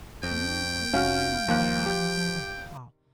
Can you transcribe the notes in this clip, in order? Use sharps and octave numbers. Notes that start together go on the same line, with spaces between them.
F2 G5
F1 C#4 F#4 F5 F6
D#2 F3 A#3 F#6
G4 G6